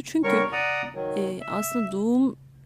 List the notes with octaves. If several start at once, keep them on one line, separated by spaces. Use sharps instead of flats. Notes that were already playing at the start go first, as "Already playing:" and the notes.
D3 G3 A#4 C#5 C#6
D5 F#5 A#5 D#6
D#3 F#3
E5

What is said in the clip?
Çünkü e, aslında doğum